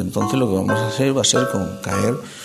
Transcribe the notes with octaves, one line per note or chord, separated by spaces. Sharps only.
E4 F#5 C6 C#6
D#4 G4 A#4 C#5 E5 C6
B4 C#5 E5 C#6 E6
B4 C#6 D6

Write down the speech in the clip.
entonces lo que vamos a hacer va a ser caer